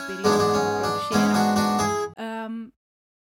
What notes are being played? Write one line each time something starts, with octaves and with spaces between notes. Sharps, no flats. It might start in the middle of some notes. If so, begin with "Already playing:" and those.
Already playing: C#4 E4
G#2 G#3 B3 D4
E4
D4
C#4
D4
G#2 G#3 B3 C#4 E4
D4 F#4
D4 F#4
E4 G#4